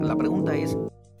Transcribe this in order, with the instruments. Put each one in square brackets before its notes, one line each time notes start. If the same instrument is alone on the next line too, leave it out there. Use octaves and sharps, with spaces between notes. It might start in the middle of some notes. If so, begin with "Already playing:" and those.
Already playing: [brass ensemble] F#1 F#2 D#3
A1 A2 E3